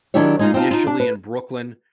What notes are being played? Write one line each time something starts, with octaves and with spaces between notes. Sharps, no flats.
D#3 F#3 D4 E4 G4 C#5
G#3 D#4 F4
C4 D#4 F4 A5
D#4 F4
D4
B4